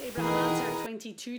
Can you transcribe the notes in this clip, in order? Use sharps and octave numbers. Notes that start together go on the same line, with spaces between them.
B2 D#3 E3 G#4 A#4 B4